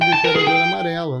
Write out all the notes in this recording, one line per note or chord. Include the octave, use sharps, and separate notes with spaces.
G5
A5
A#4
G#4
G5